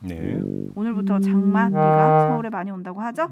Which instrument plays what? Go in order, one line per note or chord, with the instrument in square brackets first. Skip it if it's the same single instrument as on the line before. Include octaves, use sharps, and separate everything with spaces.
[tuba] G1
G3
[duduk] D#3